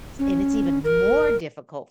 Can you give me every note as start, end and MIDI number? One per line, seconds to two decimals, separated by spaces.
0.19 0.79 61
0.84 1.36 70